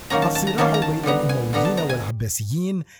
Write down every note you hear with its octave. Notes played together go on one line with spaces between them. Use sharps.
D#3 F#3 A#3 C#4 A#5
A5
A5
A#5
D#3 F#3 A#3 C#4 A5
A#5
A5
D3 G3 B3 A#5
G#5
D3 G3 B3 A#5
A5
A#5
G#5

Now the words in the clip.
الصراع بين الأمويين والعباسيين